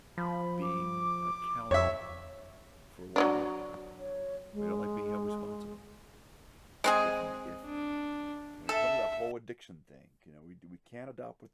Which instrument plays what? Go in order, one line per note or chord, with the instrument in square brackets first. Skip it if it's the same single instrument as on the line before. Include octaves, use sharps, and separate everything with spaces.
[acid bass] F3 [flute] B5
[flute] D6
[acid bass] F2 [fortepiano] C#5 E5
[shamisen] F#3 C#4 D4 [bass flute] F#4
[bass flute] C#5
G#3
[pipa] G#3 C4 G#4
[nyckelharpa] D4
[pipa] A4 [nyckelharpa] E5